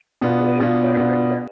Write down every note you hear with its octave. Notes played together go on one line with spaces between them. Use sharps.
B2 B3 D4 F4
B2 B3 D4 F4
B2 B3 D4 F4